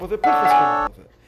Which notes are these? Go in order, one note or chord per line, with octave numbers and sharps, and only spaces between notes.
D4 A4 C#5 F#5
F#5
G#5